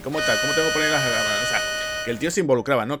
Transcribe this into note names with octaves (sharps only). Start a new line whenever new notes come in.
D#5 F#6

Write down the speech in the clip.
¿Cómo tal? ¿Cómo tengo que poner las O sea, que el tío se involucraba, ¿no?